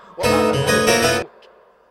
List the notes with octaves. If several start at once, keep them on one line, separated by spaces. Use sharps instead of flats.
D2 B3 D#4 E5
C#3
D2 B4 C#5 D#5 G#5
A#3 F4 F#4 A#4 C#5 E5
B3 C#4 E4 F4 B4